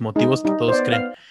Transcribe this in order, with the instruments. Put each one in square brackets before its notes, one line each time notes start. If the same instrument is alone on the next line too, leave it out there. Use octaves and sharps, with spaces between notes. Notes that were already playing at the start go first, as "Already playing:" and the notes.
[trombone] G#3 [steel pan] D#4
[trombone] G3 [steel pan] D#4
[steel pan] C5
[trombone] B3 [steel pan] D5
[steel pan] F5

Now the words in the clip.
motivos que todos creen,